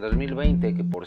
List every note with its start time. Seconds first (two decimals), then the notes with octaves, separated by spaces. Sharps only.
0.12 E3
0.44 F3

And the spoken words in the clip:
2020, que por